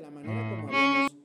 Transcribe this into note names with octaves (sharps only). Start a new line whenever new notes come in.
A2
C#4